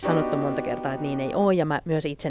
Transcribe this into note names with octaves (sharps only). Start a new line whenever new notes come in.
B3 D4 D#4 F#4 G4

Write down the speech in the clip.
sanottu monta kertaa, että niin ei ole, ja mä myös itse